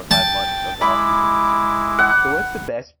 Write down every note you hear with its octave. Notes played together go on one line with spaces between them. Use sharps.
G5 A5
G#3 E4 B5 D6
F#5